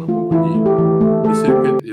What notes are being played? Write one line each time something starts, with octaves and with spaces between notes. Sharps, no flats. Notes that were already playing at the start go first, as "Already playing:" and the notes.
Already playing: E3
A3 F4
E3 E4
A3
G4
E3
A3
A3 A4
C4 G4